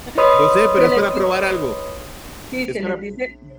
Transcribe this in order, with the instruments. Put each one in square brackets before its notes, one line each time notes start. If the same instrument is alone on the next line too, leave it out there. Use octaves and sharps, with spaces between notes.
[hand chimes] B4 C#5 D#5 B5 C6 D#6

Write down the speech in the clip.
Yo sé, pero es para probar algo. Sí, se les dice